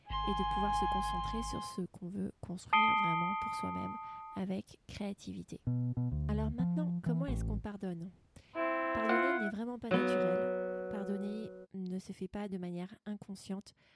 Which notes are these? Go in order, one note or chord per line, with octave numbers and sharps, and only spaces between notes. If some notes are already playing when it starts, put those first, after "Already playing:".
G#1 G#5 C6
A5 D#6 C7 D7 G7
B2
B2
D2
F3
E3
A1
C4 E4
F4 F#5
F#3 B3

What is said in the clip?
et de pouvoir se concentrer sur ce qu'on veut construire vraiment pour soi-même avec créativité. Alors maintenant, comment est-ce qu'on pardonne? Pardonner n'est vraiment pas naturel. Pardonner ne se fait pas de manière inconsciente.